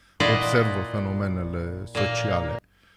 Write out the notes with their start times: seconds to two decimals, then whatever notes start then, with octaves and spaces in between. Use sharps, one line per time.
0.20 A#2 E4 F4 D5 D#5 F#5
1.95 A#2 A#3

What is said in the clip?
observă fenomenele sociale,